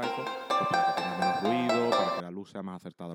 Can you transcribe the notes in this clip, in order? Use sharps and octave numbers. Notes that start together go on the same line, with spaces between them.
C4 A#4
C5
C4 D5
G5
C4 A5
G5
F3
E5
C4 D5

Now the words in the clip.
iPhone, pues para que tenga menos ruido, para que la luz sea más acertada a